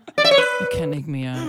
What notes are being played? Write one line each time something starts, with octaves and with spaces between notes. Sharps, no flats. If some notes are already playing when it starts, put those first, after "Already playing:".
D5
E5
C#5
B4